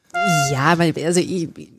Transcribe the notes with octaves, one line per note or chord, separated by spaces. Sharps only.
F5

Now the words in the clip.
ja, weil, also ich,